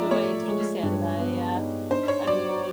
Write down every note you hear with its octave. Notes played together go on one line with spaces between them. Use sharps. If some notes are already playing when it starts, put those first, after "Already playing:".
Already playing: F3 D5 E5 A#5
A3 C#5
G#3
G2
B3
D#4
D4 C5
C#5
F#3 D5